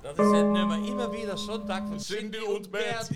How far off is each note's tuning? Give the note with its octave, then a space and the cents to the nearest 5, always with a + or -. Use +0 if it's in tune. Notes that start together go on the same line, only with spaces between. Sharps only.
G#3 +0 D5 +0 C6 +0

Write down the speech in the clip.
Dat is het nummer Immer wieder Sonntag van Cindy Bert.